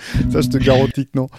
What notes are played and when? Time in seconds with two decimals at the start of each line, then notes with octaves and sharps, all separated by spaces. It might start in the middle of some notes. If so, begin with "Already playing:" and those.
0.14 B2
0.61 A#2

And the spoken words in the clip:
Ça, je te garantis que non.